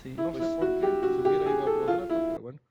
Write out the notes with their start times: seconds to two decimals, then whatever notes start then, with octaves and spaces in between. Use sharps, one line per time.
0.18 E4
0.39 E4
0.61 F#4
0.83 G4
1.03 F#4
1.25 G4
1.46 G#4
1.67 A4
1.88 F4
2.10 E4